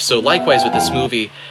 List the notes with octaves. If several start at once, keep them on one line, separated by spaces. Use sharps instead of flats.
B3
B3 E5 F#5
B3 F5 G5
G#5
E2 F5 G5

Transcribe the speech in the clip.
So likewise with this movie,